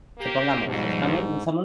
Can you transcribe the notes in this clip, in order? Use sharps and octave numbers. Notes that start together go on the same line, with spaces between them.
A#3 G4
D#2 G#2 B2 F3 G3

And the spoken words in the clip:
supongamos, estamos, somos